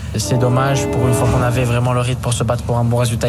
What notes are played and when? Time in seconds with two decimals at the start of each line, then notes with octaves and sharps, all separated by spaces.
0.22 E2 D4